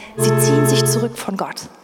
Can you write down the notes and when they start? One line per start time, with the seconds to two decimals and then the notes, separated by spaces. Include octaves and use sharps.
0.17 C3 A3 F4 G#4 A4